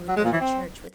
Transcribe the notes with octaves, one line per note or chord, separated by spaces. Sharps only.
F#3
G#3
A#2
E3
C4